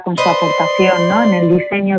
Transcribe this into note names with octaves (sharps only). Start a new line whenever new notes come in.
B4 C5 D5 D#5 C6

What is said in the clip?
con su aportación, ¿no? En el diseño